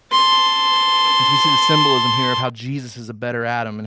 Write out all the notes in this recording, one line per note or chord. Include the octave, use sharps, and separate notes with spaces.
A5 C6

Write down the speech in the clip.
And so we see the symbolism here of how Jesus is a better Adam and